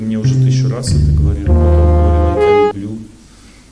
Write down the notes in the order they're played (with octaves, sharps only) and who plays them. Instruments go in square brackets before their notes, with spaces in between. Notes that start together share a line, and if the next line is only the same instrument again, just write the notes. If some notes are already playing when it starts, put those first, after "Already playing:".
[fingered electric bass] C3
F#1 D2
[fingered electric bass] D#2 A#3 [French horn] F3
[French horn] G#4